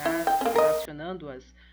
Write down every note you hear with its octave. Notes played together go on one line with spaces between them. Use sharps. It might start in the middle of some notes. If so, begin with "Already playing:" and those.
E4
G5
A#3 C#4
A#4 D#5